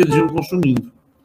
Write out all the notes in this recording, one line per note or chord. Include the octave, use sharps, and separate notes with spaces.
A4